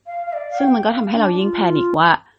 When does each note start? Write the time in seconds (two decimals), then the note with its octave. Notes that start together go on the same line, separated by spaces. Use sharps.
0.07 F5
0.27 F5
0.33 D5
0.51 F5
0.59 G5
0.85 F5
1.12 D4
1.37 F4